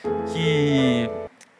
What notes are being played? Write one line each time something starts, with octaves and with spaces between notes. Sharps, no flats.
F2 E3 A3 G#4
A4
E5
B4 D5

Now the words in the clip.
que